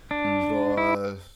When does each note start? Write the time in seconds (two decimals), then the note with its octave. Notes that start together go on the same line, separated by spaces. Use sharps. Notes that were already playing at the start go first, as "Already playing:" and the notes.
0.11 D4
0.78 E4